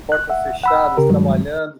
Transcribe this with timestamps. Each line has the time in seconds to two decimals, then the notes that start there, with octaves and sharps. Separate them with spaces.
0.12 F#6
0.30 E5 F#5
0.64 F#5 B5 E6
0.97 C#3 G4 A#4
1.09 G2 D#3 F#3 G#3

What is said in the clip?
portas fechadas, trabalhando,